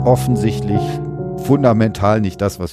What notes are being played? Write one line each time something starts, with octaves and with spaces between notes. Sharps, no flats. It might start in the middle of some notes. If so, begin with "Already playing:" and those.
Already playing: C2 F#4
G#3
F#5
D3 F4 F5
F#3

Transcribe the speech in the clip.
offensichtlich fundamental nicht das, was